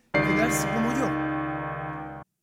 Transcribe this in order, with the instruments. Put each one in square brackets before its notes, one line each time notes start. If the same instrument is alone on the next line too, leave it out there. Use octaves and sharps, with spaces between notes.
[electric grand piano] C#2 D#3 G4 D5 C7